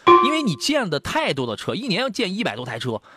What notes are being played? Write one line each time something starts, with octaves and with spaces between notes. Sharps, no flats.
F4 C6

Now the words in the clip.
因为你见的太多的车，一年要见一百多台车，